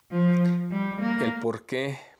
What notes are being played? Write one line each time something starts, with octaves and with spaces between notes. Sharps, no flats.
F3
G3
A#3